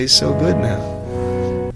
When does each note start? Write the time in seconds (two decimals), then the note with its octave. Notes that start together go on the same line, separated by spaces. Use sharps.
0.14 F#2 E3 G#3
1.05 F#2 F#3 B3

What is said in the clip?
he's so good now. It